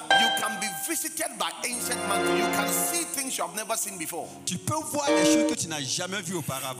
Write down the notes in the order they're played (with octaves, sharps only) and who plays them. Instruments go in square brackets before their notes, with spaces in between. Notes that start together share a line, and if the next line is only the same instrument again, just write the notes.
[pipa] G5
[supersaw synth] F#2 F3 F5
[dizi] D#4 [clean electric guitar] A#4 D5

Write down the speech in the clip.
you can be visited by ancient mantle. You can see things you have never seen before. Tu peux voir des choses que tu n'as jamais vues auparavant.